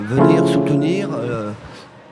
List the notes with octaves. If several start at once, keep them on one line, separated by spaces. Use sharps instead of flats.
C#3 F3 A3 C#4 E4 F4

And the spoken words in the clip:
venir soutenir euh,